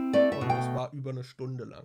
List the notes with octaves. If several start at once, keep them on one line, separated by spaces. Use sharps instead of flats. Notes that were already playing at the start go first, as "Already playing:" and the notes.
Already playing: C4 E4
A3 D5
E5
B2
G5